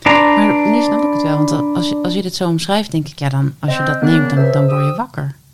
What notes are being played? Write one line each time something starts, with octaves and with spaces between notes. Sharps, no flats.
D4 B4 D5 A#5 C6
C4 D#5
C#3 A#3 B3 D4
C#2 C5 E5
G4 D#6 E6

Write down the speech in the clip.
Maar nu snap ik het wel, want als je, als je dit zo omschrijft, denk ik, ja, dan als je dat neemt, dan, dan word je wakker.